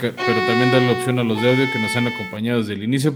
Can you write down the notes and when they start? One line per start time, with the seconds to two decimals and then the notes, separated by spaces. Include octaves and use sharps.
0.18 F#4
1.35 A4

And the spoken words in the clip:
pero también darle opción a los de audio que nos han acompañado desde el inicio,